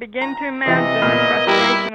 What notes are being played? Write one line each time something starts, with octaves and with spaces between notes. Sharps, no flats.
A#5
C3 E3 E4 D#5
A#2 B3 F6
G3 E4 G4 A#4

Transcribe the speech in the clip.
begin to imagine the frustration